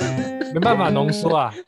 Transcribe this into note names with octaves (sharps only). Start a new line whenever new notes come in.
C3
C4
C#3
G#3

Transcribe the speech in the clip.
没办法浓缩啊，